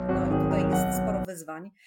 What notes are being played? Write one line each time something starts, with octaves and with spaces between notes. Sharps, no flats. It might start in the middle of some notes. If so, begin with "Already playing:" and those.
Already playing: B1
G#1 F#4
D#3 G#4
F#3 A#4
B1 F#5
B1